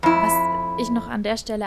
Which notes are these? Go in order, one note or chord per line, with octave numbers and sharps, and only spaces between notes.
F2 E4